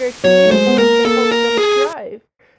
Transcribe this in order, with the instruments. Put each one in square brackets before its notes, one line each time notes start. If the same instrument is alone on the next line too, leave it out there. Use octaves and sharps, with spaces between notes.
[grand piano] F#3 [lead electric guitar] C#5
[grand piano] A3
[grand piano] G#3 [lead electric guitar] C5
[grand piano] B3
[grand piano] A#3 [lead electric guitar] A#4
[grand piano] A#3 [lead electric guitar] A4
[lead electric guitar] A#4
G#4